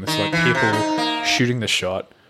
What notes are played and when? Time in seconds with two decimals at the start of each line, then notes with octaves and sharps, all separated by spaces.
0.07 D#3
0.33 E3
0.55 C3
0.73 D#4
0.98 A#3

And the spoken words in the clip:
This is like people shooting the shot,